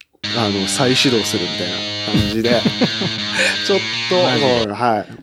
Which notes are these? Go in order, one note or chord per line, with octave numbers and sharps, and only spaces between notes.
G#2
G2
A2
G#2
G#2
A2
G#2
G2
G#2
A2
A#2
B2